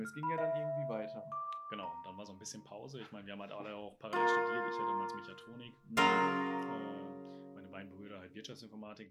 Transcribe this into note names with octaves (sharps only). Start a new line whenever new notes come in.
F6
B5
E5
D6
A#5
A#3 F4
C#3 F#3 F4 A#4